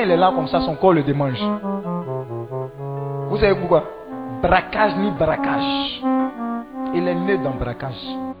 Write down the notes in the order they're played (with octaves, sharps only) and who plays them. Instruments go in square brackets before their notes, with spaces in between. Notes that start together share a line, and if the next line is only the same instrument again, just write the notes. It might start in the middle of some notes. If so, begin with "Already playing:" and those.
[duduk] C4
C4
C4
G#3
G3
F3
C3
A#2
C3
C#3
C4
C#4
C#4
C4
A#3
C4
C4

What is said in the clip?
il est là comme ça, son corps le démange. Vous savez pourquoi? Braquage ni braquage. Il est né dans braquage.